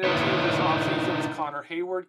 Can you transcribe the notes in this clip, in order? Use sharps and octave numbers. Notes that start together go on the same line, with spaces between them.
D#4 E4 B4 C#5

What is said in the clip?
into this offseason is Connor Heyward.